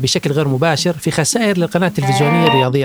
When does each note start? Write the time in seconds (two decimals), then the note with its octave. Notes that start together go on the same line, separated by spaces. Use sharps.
2.02 G3
2.21 A#3 D4
2.47 A#5